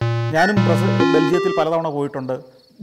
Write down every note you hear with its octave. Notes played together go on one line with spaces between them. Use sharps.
A#2
F#6 A6 A#6
A#2 G3
C#4 F4
G4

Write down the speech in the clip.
ഞാനും ബ്രസ ബെൽജിയത്തിൽ പലതവണ പോയിട്ടുണ്ട്.